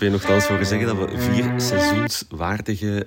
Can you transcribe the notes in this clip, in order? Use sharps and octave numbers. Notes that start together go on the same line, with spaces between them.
D4
G2
B2
D4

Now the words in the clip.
je nogthans horen zeggen dat we vier seizoenswaardige